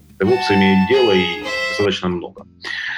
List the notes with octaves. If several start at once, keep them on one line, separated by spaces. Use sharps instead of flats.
F#4 A5
G#4
C5 E5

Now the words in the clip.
DevOps имеют дело и достаточно много.